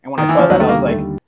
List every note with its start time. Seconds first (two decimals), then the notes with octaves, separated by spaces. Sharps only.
0.18 D#3
0.29 E3
0.39 F3
0.49 D#2 D3 F#3 G3
0.60 A3
0.69 A#3
0.88 A3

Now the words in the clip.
And when I saw that, I was like,